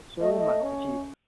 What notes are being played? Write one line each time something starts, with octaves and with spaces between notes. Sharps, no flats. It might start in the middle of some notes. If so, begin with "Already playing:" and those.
A3 D#5
D#5
C#4